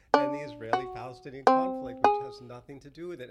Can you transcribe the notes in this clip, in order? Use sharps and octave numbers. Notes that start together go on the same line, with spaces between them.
D4
F#4
C4
G#4